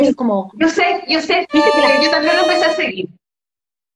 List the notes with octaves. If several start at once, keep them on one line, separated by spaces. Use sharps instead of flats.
D5 A5
D#5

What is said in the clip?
es como, Yo sé, yo sé, ¿viste que la- yo también lo empecé a seguir.